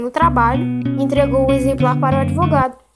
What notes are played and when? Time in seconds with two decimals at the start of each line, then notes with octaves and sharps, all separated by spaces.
0.22 C#2 B3
0.54 B2 B3
0.85 B2 C#4
1.16 C2 C#4
1.48 B2 C#4
1.80 D3 B3
2.11 F#2 A#3
2.42 D3 A3